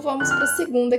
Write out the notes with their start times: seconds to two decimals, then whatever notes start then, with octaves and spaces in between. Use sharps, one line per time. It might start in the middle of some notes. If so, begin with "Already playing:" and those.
0.20 F2 D3 F3 F#6
0.31 F6
0.41 F#6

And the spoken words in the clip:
vamos para a segunda